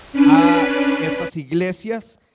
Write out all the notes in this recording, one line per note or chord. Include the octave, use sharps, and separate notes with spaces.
C#4 D4 B4